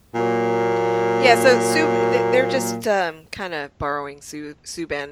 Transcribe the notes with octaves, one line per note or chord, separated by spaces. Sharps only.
A#2 F#3 A#3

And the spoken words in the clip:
Yeah, so Sub, they're just um, kind of borrowing Su- Subban.